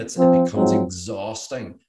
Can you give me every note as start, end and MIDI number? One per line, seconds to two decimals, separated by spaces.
0.17 0.44 53
0.17 0.44 60
0.55 0.82 44
0.55 0.82 53
0.55 0.82 54
0.55 0.82 60